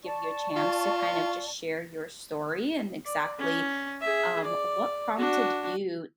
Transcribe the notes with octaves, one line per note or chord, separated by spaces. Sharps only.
D5 A5 C#6
F4
D5
C#4
G#4 E5
D5
D4 F#4